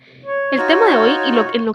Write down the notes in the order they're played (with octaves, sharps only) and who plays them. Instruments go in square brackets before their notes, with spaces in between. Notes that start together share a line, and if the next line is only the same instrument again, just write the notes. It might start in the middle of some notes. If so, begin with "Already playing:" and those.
[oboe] C#5
[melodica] D#4 F4 F#4